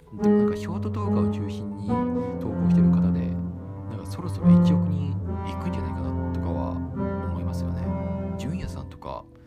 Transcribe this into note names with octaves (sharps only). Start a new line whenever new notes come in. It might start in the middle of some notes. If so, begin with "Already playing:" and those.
G2 G#3
G#3
F2 C3 B3
B3
F3
G2
F3
F2 C3 G3
F2 C3 G3
G3